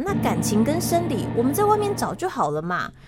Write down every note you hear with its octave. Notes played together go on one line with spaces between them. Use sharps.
E2 A#2 D3 A3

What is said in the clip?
那感情跟生理，我们在外面找就好了嘛。